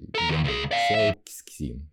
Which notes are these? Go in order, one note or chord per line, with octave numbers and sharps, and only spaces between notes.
A4 A#5
D#2
C#2 G#4
D5 F5
F2 E5